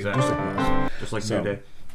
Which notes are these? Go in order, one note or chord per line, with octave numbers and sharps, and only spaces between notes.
C5
D3 D4 D5
G2
D3 C4 C5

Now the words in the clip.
Exactly. Do something else. Just like So- New Day.